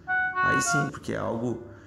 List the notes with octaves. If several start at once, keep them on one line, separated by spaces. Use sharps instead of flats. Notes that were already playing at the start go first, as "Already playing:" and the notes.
F#5
F#4
F5